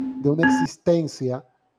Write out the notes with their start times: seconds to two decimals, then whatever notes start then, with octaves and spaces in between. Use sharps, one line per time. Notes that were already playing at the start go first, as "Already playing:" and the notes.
Already playing: C4
0.43 C4